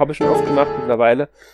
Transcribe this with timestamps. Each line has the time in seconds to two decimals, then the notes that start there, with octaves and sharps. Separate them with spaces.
0.21 F2 D3 A3 D4 A4
0.34 G#4
0.47 A4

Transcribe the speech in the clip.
Habe ich schon oft gemacht mittlerweile.